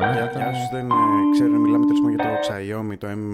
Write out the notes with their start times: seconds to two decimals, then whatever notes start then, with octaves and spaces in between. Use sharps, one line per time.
0.01 A#4 F#5 G6
0.42 F#5
0.91 D4 C6
2.19 D#4 C5 D5 F#5